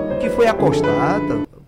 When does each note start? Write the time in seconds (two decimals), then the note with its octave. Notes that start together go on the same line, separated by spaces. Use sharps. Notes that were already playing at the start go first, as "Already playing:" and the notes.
Already playing: D#2 D#3 G3 A#3 C#5 D#5
0.10 C5
0.23 B4
0.47 G4
0.59 F#2 D3 F3 G#4
0.72 A4
0.84 B4